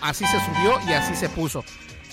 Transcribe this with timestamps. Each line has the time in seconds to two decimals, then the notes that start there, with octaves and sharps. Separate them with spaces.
0.22 G2 F#3 A3 G5 B5
0.53 G5 B5
0.86 D#2 D#3 F#3 C4 F#5 A5